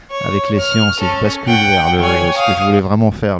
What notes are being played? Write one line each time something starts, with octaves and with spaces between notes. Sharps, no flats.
C#5
F6
C#4 A4
F#5 G5
C#5 G#5
F5 D#6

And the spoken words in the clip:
avec les sciences et je bascule vers le, Ah ouais. ce que je voulais vraiment faire.